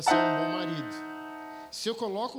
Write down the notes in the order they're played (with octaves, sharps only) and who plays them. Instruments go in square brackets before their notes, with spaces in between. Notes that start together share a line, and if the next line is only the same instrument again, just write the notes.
[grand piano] D#4 C5 E5 F#5 A5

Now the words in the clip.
a ser um bom marido. Se eu coloco